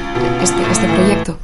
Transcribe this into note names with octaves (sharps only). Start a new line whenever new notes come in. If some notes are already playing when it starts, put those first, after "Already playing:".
Already playing: C#2
B2
C#2
A2
E3